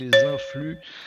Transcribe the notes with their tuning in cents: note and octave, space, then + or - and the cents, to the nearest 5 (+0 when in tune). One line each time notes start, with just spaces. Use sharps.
C#5 -25